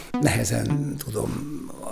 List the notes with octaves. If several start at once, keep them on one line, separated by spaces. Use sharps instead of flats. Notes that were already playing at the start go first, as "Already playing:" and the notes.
B3
D3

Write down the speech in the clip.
nehezen tudom